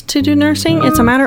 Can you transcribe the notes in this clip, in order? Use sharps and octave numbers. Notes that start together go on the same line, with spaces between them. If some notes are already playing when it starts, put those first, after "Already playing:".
G2
A2 D3 F#3
D#4 D#6
B1 F#2 A#2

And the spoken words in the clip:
to do nursing. It's a matter